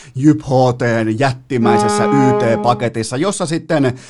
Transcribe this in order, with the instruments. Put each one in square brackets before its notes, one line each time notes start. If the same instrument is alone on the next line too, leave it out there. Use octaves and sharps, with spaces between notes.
[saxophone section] G#3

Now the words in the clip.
Jyp HTn jättimäisessä YT-paketissa, jossa sitten